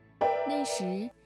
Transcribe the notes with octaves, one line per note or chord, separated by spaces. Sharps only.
A#4 B4 D5 E5 G5 A#5